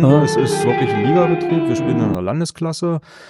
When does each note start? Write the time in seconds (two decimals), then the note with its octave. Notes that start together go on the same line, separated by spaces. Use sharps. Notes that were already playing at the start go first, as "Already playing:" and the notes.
Already playing: F#2 D#3
0.10 A4
0.24 A4
0.38 G#4
0.52 G4
0.61 G#4
0.69 G4
0.78 G#4
0.87 G4
0.95 G#4
1.04 G4
1.16 F#4
1.21 F4
1.49 E4
1.77 E2 C3 D#3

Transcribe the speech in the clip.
Mhm. Es ist wirklich ein Liga-Betrieb. Wir spielen in einer Landesklasse,